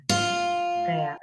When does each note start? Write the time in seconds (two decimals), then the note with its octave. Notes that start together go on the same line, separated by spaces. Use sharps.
0.09 F4